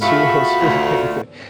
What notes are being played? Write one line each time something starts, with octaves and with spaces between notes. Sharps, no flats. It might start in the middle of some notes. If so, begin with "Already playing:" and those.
A3 F4 F#4 G#4 E5 F5 B5
D2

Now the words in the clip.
中央集権制っ